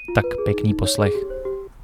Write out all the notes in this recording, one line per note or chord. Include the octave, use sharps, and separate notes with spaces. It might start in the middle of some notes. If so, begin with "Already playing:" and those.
Already playing: D#7
F4
B4
G#4
D#4
D#4
C#5
G#4
G4
C5
G4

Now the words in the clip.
Tak pěkný poslech.